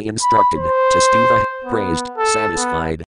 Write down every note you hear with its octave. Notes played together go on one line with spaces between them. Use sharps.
B5
C5
B3
A4
B3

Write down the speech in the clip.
instructed, Tastuva, praised, satisfied,